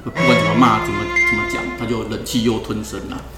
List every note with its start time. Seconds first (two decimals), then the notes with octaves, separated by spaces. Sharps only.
0.15 E3 C#5
0.54 F4
1.16 C7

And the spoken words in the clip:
不管怎么骂怎么怎么讲，他就忍气又吞声了。